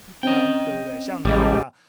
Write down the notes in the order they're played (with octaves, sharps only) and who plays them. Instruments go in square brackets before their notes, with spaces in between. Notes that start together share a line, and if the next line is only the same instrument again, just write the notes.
[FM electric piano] C4 C#4 [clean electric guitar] D#5 G5
[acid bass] A1 [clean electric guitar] C#3 G3 [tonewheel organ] G#3 G4 [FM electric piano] D6